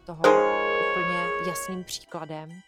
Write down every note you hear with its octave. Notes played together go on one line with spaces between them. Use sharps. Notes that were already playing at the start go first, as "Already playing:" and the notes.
D#3 F3 G#3 G#4 A#4 C5 C#5